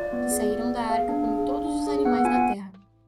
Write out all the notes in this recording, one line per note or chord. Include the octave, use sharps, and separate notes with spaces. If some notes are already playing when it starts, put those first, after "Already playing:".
Already playing: F4 D5
B3
G#4
B3
B3
G#4 F5
D4
G#4
D4
D4
G#4
B3 F#5
F4 G#5